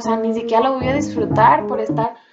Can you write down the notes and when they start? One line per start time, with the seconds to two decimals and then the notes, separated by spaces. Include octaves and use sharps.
0.05 A3
0.36 A#3
0.60 C#6
0.81 D#1
0.94 G#2
1.17 A1
1.31 C#2
1.43 B5
1.59 G#3
1.72 C#5
1.89 D3